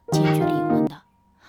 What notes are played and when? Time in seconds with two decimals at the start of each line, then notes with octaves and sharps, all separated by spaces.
0.08 A#4
0.12 D#3 D#4 G4
0.41 D#3 F4
0.69 A#3 D#4 G4